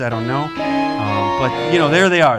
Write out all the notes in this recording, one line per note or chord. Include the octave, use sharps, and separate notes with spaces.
E4
D#3 C#4 D#5 G#5 C6
F4 C#5 A#5
B2 F3 A#4 D5 F5 F#5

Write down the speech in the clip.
I don't know. Um, but, you know, there they are.